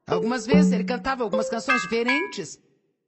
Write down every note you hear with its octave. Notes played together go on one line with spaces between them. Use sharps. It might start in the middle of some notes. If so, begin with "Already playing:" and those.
A4
F#3 A4
C5
D6 D#6 G6 G#6 C7 E7
B5 G#6 C#7 D7